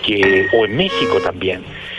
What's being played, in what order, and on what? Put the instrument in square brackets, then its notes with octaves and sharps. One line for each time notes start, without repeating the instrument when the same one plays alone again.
[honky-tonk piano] A#6
[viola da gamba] C4 A#4 C#5